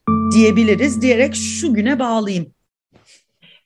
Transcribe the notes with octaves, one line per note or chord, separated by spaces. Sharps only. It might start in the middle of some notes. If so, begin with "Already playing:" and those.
F#2 A3 D6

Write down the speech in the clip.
diyebiliriz diyerek şu güne bağlayayım.